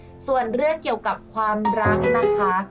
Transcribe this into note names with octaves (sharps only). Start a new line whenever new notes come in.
A#5
E1
B4
G#4